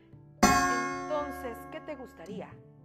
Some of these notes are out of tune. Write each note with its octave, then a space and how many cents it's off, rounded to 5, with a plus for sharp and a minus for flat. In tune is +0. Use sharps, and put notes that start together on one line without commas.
C#4 -30 F4 +45